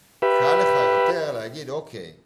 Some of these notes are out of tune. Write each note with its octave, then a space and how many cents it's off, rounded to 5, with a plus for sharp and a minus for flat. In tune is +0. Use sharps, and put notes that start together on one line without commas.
G4 +0 B4 -5 E5 +25